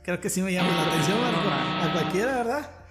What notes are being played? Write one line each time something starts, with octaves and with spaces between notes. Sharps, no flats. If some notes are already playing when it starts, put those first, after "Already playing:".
D#3 F#3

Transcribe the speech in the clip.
creo que sí me llama Yo la atención, Marco. normal. A cualquiera, ¿verdad?